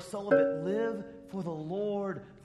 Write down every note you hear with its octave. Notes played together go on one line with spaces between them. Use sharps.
C#4 A#4 C#5